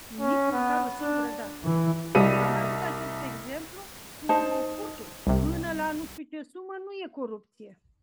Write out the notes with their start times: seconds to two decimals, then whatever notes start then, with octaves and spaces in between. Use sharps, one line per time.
0.20 C#4
0.52 B3
1.01 D4
1.63 E3
2.15 C2 G3 D#5 D#7
4.29 D#4 C5 A5
5.27 C2 C3